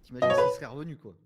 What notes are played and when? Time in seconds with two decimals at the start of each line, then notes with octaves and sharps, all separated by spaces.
0.22 B2 D#5
0.30 C#5
0.38 B4